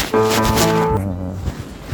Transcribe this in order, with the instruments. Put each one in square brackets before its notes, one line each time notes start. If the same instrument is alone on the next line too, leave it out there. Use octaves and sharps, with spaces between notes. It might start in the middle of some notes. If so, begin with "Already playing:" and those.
[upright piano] A2 [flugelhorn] A4
[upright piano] A2
E3